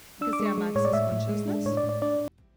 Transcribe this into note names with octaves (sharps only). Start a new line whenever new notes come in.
D4 E6
D6
G#3
C#6
G#3
A2 C#5
D5
A2 E5
A2
G#3
D4
A2 C#5
D5
A2
D5
D4 D5